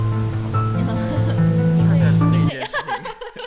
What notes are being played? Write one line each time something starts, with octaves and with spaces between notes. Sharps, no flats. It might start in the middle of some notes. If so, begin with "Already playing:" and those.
Already playing: A2 C6
A3
A2
A2 E6
F3
A3
A2
E3
B3
A2
A2
D4 D6